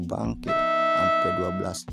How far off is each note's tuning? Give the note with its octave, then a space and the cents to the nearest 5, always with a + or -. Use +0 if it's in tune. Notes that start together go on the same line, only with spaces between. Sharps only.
D#4 +0 E5 -10